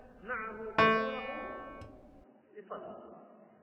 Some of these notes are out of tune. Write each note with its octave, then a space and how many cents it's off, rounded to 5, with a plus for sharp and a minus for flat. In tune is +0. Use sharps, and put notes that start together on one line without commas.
A3 +10